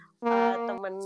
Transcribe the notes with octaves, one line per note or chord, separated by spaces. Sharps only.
A#3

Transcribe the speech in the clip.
uh, teman